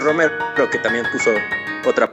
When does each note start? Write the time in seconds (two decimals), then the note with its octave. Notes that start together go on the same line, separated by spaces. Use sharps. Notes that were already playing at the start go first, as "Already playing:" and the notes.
Already playing: D#3 D#4 C#7
0.08 A#3 G#6
0.24 G#4 F#6
0.40 A#3 A#5
0.56 D#5 A#6
0.72 C#3 A#6
0.88 F#4 G#6
1.04 F#4 G#6
1.19 G#3 C#7
1.35 G#3 A#6
1.51 C#5 A#6
1.67 D#4
1.83 C#5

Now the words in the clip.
Romero, que también puso otra